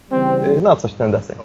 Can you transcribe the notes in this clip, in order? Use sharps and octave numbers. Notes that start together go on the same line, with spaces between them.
C#3 E3 G3 C4